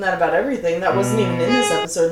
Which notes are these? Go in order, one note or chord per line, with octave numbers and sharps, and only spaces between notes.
B2
G#4